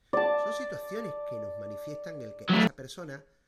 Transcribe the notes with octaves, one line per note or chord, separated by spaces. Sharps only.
D5 A5
F#3 A3